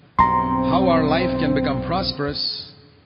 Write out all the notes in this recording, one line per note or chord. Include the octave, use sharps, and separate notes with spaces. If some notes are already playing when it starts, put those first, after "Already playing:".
B1 G2 C4 A#5 C6